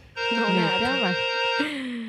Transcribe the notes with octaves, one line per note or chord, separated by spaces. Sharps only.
A#4 C5 A#5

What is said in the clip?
no nüüd näed, teame.